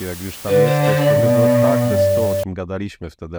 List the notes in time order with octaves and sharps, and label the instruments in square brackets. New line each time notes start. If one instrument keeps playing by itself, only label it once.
[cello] D3 [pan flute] B4
[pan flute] C5
C5
D5
[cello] B2
G2